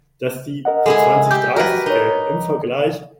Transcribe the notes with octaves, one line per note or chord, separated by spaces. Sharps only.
A#4 D#5 F#5
G#3 E4 G#4 A4
G4 G6
F#4 A#4 B4
D#4 A#4 C#5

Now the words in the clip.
dass die für 2030 gelten im Vergleich